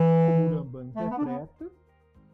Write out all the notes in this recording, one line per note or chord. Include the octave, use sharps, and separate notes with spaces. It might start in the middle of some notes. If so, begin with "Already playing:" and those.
Already playing: E3
A3
B3
D4
B3